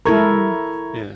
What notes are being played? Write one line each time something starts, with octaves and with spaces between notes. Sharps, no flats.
E4 A4 A#4 A#5 C#6 G#6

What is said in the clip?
Mm. Yeah.